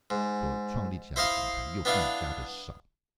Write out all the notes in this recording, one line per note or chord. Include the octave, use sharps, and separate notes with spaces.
G#2
E4 C5 D#5 F5 C6
B3 D4 E4 F5